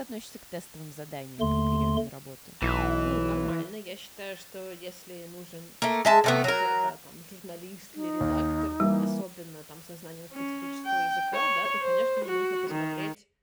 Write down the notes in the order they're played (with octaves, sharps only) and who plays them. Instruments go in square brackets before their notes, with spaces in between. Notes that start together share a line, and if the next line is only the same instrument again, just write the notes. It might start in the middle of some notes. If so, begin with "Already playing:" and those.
[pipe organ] D#2 D3 A3 C6
[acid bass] B1 [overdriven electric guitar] E3
[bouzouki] A3 A#3
G#3 E5 A5
C3 A3 B3
F#3 A#4
[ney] D#4
[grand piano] D#2
[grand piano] E3 A#3 [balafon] G3
[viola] C#4
G5
C#5
C5
F#4
D#3